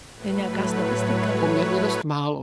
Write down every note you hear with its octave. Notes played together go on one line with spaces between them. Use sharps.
A2 F#3 A3 B4
C#5
B4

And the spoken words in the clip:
Je nějaká statistika? Poměrně dost málo.